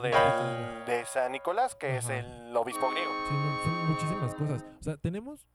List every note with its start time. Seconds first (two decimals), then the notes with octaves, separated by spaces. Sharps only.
0.12 C#5 D#5 F5 G5 B5
2.73 G#3 C4 D#4 C#6